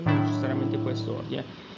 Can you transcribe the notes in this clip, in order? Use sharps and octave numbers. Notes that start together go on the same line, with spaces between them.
A2 D#3 F#3 D4 E4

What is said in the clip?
non necessariamente questo ordine.